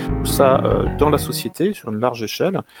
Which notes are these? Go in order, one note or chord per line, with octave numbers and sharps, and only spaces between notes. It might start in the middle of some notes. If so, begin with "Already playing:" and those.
Already playing: C3 D#3 F3 A3
A1 C#3
A2 D#3
F#3
F3
A2
F1 F#3
F1
F1
D#3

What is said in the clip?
tout ça dans la société sur une large échelle,